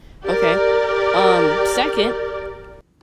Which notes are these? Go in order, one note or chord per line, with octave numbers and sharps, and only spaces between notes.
G4 A#4 D5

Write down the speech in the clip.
okay? Um, second,